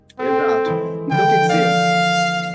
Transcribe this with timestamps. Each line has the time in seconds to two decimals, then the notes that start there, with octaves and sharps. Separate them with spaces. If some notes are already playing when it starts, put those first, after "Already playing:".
0.19 C4 A4
0.66 E3 G#3 E4
1.11 D3 F3 E4 G5
1.50 A#3 D5 F5